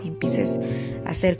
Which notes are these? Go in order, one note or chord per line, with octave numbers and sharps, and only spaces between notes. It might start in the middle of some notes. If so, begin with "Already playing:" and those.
C3 F3 A#3 C#4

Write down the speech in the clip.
y empieces a ser